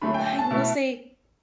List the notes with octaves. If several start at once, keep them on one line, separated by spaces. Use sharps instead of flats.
D3 F#3 A3 B5
G5
G5
A5
B2 A3 E4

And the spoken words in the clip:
Ay, no sé.